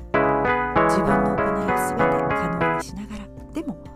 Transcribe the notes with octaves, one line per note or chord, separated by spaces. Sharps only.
C#3 G#3 E4 B4
B3 G#4 B4
E3 G#3 E4 C#5
C#3 E3 B3
C#3 G#3 C#4 E4
F#3 B3 G#4 B4
C#3 E3 B3 G#4 C#5
G#3 C#4 G#4
B3 E4 G#4 B4